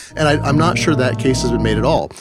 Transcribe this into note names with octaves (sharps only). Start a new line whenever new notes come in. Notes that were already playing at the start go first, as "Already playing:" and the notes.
A1 D#4
B2 G3 A#3
A2 A3
A#1 E3 C4 D#4 E5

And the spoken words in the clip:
And I, am not sure that case has been made at all.